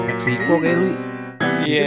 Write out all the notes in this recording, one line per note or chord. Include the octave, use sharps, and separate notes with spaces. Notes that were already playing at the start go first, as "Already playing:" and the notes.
Already playing: A#2 F#3 A#3
B6
B6
A#6
B2 G3 C4 A#6
C3 E3 G3 B3 G#6